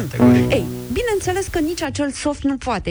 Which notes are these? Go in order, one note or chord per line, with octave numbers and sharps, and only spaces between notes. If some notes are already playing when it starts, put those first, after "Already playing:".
B1 B2